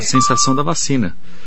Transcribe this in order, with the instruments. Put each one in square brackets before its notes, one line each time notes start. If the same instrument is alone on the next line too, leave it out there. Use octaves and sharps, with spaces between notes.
[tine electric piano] D6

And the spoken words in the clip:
sensação da vacina,